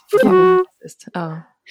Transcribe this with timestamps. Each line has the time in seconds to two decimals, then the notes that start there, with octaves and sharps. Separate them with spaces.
0.13 G#4
0.18 C5
0.24 C4
0.30 F#4